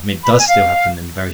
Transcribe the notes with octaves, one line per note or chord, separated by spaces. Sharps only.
B5
B4
G#5
F5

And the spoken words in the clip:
I mean, it does still happen in very